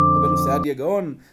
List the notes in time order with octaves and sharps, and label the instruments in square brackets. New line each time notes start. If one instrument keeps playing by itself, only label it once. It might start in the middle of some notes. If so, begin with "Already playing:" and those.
Already playing: [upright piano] F2 D3 C4 [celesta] D6